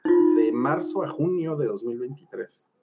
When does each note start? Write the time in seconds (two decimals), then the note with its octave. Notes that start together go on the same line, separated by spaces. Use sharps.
0.05 D#4 F4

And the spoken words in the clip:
de marzo a junio de 2023.